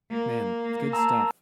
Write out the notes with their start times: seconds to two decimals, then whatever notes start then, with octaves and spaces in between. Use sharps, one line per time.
0.11 A#3
0.93 A5 A#5 E6